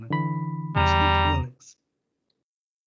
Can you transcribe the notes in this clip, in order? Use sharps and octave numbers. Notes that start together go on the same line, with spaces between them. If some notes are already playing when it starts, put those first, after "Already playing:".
D3 E3 B5
E2 G3 A#5